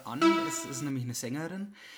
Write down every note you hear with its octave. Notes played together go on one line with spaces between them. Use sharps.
E4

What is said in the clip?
an. Es ist nämlich eine Sängerin,